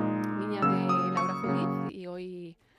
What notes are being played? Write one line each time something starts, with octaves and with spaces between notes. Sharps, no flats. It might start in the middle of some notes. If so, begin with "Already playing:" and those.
Already playing: A#2 G#3 D#4
C#3 F#3 A#3 E6
D#6
C#6
C#3 F#3 A#3